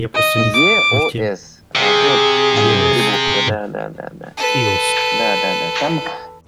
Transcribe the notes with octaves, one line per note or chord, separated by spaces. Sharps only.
D#5
D6
C3 G#4
A4 B4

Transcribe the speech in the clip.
Я просто не... EOS. А, ну, EOS. три буквы, да, да, да, да. EOS. Да, да, да. Там